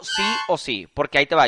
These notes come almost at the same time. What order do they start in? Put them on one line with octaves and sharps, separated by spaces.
G6 F#6 A5 C6 C#6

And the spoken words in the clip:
sí o sí, porque ahí te va.